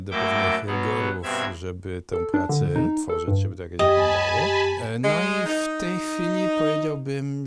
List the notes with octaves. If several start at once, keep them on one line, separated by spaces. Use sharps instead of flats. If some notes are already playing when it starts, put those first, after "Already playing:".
F#2 A2 A#3 E5 G5 D6
B2 F#3 B3
G2 B2 C4 E5 G#6
A4
D4
D3
D#4
A4
G2
F#2 G4 D#5 G#5 A5 B5
G#3
D#4